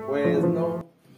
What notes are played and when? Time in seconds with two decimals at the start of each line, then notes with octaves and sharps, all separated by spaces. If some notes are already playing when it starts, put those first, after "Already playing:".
Already playing: A3
0.24 F3
0.34 E3
0.43 F3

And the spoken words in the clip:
Pues no,